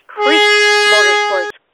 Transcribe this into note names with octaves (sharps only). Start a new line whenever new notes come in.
G#4